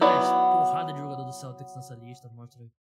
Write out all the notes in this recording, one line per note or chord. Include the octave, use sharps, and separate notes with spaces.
F#3 B3 E4 D5